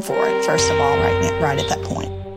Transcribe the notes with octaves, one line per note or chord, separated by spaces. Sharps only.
C4 A#4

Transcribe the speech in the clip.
for it. First of all, right right at that point.